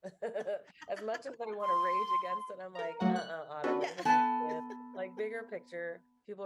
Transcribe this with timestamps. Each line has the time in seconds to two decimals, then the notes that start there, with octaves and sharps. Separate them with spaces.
1.61 C6
2.75 A#4 A#5
3.00 F#3 A3 A#3 F#4 F#5
3.16 F#6
3.64 B3 C#4 D4 F#4 A4 B4
4.05 B3 A4 G#5 A5